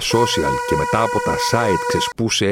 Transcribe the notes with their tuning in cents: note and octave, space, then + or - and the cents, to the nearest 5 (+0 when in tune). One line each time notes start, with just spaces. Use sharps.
B4 -25